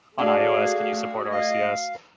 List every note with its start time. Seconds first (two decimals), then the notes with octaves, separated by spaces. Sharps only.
0.18 G#3 A3 D4 F#4 G#4 F5
1.32 D#5 F5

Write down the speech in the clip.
on iOS, can you support RCS?